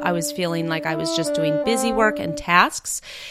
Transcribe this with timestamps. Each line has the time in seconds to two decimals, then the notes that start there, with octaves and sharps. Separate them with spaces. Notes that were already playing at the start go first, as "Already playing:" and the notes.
Already playing: D4
0.47 D4
0.85 E4
1.24 D4
1.64 C4
2.02 D4